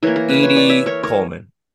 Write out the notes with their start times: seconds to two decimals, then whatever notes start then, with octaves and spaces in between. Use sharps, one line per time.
0.03 E3 A#3 A#4 C#5
0.16 A#4
0.29 B4
0.43 C#5
0.56 D5
0.69 C#5 E5
0.86 A#4 C#5
1.03 A#4 C#5